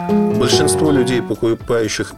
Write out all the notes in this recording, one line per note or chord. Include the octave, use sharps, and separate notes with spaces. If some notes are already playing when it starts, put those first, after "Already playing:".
Already playing: F3
G#3
A2
F#2 F#4
C#3
F#3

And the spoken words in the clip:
Большинство людей, покупающих